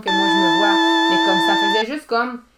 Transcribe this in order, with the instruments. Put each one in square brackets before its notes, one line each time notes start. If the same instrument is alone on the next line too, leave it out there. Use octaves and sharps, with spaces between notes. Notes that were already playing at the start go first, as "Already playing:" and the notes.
[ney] E4 [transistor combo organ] A5